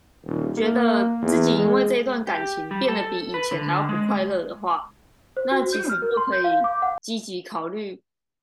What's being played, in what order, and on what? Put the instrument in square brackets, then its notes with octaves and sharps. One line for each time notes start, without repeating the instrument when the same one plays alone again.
[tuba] D#1
A#3
E2
G#3
[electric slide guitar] G4
G3
A4
B4
D3
G#3
[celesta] C5
F#4
G6
F6
A#4
C6
G6
F5
D6
F#5